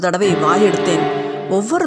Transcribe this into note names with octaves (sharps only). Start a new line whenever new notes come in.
D3 G3 G#3 F4 F#4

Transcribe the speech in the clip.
தடவை வாயெடுத்தேன். ஒவ்வொரு